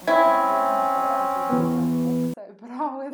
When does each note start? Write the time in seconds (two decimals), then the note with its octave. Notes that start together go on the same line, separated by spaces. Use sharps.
0.07 C4 C#4 E4 G#6
1.50 E3 B3